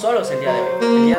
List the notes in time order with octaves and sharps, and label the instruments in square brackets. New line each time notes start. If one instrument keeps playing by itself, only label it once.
[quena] C5
[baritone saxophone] F#3
A#3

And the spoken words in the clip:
solos el día de hoy. El día